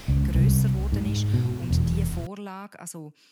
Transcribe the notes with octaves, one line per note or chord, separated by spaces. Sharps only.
C#2
C2
G#2
B2
E1